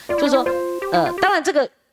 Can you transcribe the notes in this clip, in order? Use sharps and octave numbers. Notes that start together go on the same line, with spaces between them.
F4 D5
E4
D4
E4
F4 C5
G4
E4
F4
G4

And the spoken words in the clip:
就是说，呃，当然这个